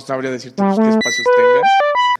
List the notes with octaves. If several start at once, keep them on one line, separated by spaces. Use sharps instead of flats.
G3
A3
B6
B4
B4
G5
D5
B5